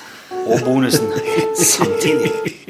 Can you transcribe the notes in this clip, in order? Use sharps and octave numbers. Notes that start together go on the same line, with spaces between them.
F#4
G#4
A4
A4
G#4
A#4
A4
A#4
A4